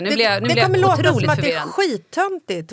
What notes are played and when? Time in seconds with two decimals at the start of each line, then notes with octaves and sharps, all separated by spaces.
0.29 A#2
0.44 C3
0.60 A2
0.75 A2
0.92 A2
1.02 D3
1.06 C3
1.22 D3